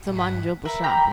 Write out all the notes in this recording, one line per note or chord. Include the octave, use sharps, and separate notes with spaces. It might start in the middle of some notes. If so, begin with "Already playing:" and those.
F#5 G#5 B5
A#4 E5 B5
G4 G5 A#5 B5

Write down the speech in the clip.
怎么？你觉得不是啊？